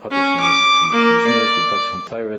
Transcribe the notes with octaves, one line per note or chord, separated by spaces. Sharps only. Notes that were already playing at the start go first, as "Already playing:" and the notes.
C#4
D6
A#3
D5